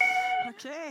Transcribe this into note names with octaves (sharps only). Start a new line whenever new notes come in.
F#5